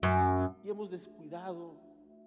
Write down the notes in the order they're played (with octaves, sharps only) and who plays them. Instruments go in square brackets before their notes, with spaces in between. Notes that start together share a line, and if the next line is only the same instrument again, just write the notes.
[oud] F#2